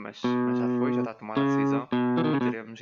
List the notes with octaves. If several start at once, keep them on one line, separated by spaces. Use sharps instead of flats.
B2
C#3
B2
E3
D#3
C#3
B2